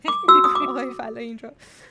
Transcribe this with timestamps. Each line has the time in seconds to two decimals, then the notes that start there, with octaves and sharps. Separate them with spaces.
0.08 D6
0.28 F#4 E6
0.44 D#6
0.55 D6